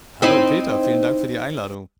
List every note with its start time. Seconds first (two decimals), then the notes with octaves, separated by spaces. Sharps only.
0.22 C4 D#4 E4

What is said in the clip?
Hallo Peter, vielen Dank für die Einladung.